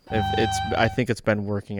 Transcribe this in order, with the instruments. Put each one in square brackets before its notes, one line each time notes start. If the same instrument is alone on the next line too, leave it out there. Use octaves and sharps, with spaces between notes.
[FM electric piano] D2 G2 [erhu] G5